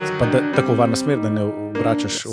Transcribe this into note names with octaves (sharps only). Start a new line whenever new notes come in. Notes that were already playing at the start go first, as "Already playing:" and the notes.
Already playing: D3 D#3 F#3
D#3 D4
G3 C4
D#4
A#3 D4